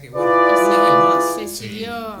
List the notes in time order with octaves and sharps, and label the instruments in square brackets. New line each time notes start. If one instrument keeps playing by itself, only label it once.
[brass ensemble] E4 F4 G#4 B4 D5